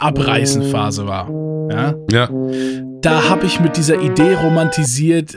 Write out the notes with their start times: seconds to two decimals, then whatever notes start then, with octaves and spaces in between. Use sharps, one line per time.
0.12 C#3
1.26 D#3
2.29 C3
3.08 B3 A#4
3.24 A#3 D4 D#4
3.93 F#3 F#4
4.19 B4 G5 F#6